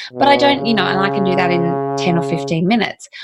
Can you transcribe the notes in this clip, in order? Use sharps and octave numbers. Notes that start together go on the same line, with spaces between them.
B2
C#3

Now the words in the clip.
but I don't, you know, and I can do that in 10 or 15 minutes.